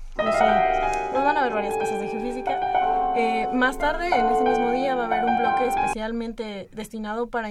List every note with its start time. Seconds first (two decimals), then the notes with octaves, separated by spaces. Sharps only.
0.16 F#2 D#3 G3 D#5
0.26 E5
0.34 F5
0.41 F#5
0.48 G5
0.82 G#5
1.15 G#5
1.48 D3 G3 A#3
1.71 G#5
1.81 G5
2.47 F#5
2.62 G5
2.75 F#5
2.80 C#3 F#3 A3 C4
3.80 F5
4.12 D3 F3 A3 F#5
4.46 G5
5.11 F#5
5.27 G5
5.44 D#3 G3 C4 F4 G5
5.77 G#5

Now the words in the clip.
no sé, pues van a haber varias cosas de geofísica. Eh, más tarde, en ese mismo día, va a haber un bloque especialmente destinado para